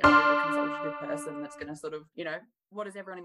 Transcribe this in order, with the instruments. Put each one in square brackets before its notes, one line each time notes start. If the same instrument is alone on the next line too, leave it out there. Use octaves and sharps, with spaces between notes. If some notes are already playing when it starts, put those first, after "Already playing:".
[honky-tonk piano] D4 C6 F6